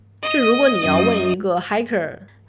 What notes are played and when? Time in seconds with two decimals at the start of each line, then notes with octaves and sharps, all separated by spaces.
0.23 D#5 D#6
0.83 F#2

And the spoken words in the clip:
就如果你要问一个 hiker